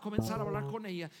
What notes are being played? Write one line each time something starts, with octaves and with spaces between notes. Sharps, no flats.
A2
F#3
C#3
D#3
C#3